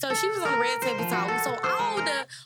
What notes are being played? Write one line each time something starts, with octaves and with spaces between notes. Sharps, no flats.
A4
A#4
C5
F3
F#4
A4
C5
G#3
A#4